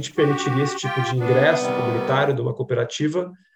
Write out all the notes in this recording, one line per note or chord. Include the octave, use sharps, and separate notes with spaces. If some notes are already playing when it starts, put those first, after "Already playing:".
F#4 G4
F4 G4 G5
B3 D4
C3 D#3 G3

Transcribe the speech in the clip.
gente permitiria esse tipo de ingresso comunitário de uma cooperativa